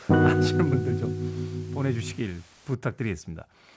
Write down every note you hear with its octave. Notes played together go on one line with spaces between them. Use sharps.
G2 D#3 B3 F#4 F#6